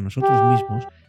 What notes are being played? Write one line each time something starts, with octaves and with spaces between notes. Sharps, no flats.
G4